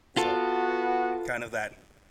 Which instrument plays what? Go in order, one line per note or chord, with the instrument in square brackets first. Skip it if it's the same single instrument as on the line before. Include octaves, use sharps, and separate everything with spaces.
[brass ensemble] B3 F#4 [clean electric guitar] F4 A4